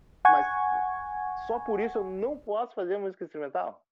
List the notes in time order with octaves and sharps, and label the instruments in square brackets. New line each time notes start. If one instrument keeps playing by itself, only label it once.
[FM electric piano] F#5 G#5 C#6 G#6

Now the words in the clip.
mas só por isso eu não posso fazer música instrumental?